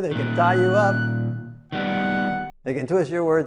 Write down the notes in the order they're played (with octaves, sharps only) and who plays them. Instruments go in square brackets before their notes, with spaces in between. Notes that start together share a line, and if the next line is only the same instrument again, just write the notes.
[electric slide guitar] A#2 D#3 [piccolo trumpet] F#6
[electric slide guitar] D#3 G3 B3 [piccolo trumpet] F#5